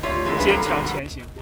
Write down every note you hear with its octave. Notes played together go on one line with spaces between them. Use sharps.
A3 F4 G4 C#5 D5
F2 C3 G#3 D4 E4
F3 F#3 C#4 D4 B4
G3 C4 A4 A#4 A#5
G#2 B2 D#3 F#3 G#3
G3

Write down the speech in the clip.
坚强前行。